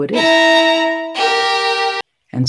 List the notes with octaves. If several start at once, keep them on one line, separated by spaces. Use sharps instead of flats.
E4 A#5
G4 A#4